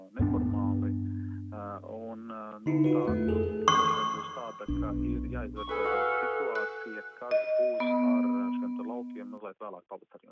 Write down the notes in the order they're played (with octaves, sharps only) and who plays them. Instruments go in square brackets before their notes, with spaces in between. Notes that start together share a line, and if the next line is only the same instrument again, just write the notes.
[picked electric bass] G2 B3 D4
[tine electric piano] D3 D#4 E4
F4 F#4 B4
F2 A3
G#4 A4
[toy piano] C#6
[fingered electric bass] B1 B2 D4
[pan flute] C#6
[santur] G#4 B4 [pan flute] A4
[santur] F#4 F5 F#5
[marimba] F#6
D#5
B3